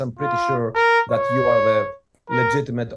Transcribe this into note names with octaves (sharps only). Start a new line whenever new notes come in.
F4
A#4
C#5
A#4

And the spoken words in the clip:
i'm pretty sure that you are the legitimate